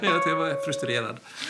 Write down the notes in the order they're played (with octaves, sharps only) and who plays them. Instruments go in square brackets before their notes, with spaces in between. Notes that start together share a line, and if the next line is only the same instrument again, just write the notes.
[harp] C#5